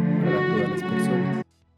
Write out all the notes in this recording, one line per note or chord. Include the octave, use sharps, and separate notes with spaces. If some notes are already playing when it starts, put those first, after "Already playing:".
Already playing: D3 F3 A3
F#4
C#3 F#3 A3 F#4